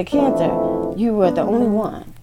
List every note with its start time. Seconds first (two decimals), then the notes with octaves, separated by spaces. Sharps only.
0.12 F2 E3 A3 B3 D4 E4
1.23 B3 D4
1.42 G#3
1.60 G#3